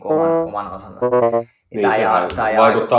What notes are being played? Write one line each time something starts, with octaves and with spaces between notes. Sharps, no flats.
D#3
E3
B2
B2
A#2
A#2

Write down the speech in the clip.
kuin oman, oman osansa. Niin, niin se vaikuttaa